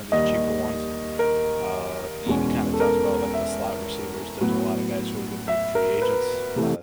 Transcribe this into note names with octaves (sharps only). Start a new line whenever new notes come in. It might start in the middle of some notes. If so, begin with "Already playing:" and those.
D#2 D#3 G3 D#5
A#4
E2 B2 G#3 C#4
A4
A#4
E5
A2 F#3 B3
E5
A#4
B4
C3 E3 A3